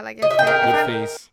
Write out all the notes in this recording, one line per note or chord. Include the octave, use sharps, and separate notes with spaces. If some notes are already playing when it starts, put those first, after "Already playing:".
D#5
E5
G5
A#4